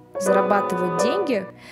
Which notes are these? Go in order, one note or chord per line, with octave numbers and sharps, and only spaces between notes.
C#5
G#2 F#3 B3 B4 D5
B4 D5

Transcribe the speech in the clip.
зарабатывать деньги,